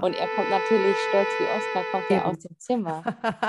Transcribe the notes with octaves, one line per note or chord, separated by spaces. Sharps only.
A4 B4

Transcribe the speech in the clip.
Und er kommt natürlich stolz wie Oscar, kommt er aus dem Zimmer.